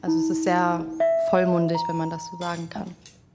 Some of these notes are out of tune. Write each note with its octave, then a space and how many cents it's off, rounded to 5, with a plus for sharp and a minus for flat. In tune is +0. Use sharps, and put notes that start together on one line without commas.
E4 -40
E5 +5
A#5 +15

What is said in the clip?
Also es ist sehr vollmundig, wenn man das so sagen kann.